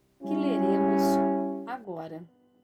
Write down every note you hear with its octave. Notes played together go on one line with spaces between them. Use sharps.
G3 C#4 E4 G4